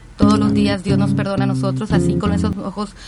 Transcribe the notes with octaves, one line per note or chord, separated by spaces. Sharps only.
D1 G#2 G#3 C#4
G#2 C#3 G3
C3
E2 C#3 F3
F2 G#2